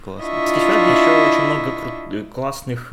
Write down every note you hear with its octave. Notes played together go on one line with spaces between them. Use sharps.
D4 E4 F4 D#5 E5 C#6